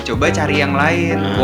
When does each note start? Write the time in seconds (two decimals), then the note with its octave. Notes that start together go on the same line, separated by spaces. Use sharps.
0.21 G#2
0.25 G2 G3
0.47 G3
0.68 F2
0.89 C#3
1.11 G3